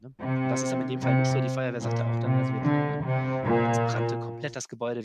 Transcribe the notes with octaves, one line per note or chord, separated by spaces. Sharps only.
C3
C3
A#2
C3
D3
C3
A#2